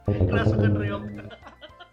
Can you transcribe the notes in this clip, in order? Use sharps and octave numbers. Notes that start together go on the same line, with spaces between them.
G#2
F#2
G#2
A2
G#2